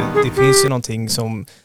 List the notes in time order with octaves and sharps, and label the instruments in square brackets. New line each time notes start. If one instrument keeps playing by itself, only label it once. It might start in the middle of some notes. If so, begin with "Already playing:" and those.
Already playing: [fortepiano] G2 D#3 B3 D#4
[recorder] G#4
G4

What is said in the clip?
Det finns ju någonting som